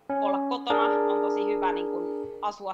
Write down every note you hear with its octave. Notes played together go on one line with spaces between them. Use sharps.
C#4
D4 G#4 A#4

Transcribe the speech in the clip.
olla kotona, on tosi hyvä niin kuin asua